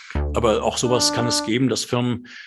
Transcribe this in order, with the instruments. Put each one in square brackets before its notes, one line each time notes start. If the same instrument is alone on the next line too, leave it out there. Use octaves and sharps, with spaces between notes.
[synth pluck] D2
[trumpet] D4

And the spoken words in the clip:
Aber auch sowas kann es geben, dass Firmen,